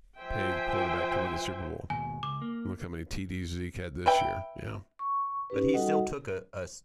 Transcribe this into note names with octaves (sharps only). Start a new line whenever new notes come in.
F3 C5 E5 G5 G#5
D#2 G#2 B2 G#5
C#2 D6
A#3
B4 E5 G5
C#6
C#4 D#4 G4 B4
G3 D#4 F#4 A4 D#5 F#5